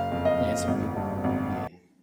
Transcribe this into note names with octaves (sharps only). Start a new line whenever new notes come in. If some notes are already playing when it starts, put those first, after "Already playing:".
Already playing: F#1 F5
F2
D#5
F#1
G#1
G2
G#1